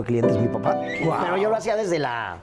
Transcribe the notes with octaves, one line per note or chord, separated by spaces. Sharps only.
G2 E3 G3 C4 E4 B4 D5
D5 F#5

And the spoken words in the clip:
de clientes mi papá. Pero yo lo hacía desde la.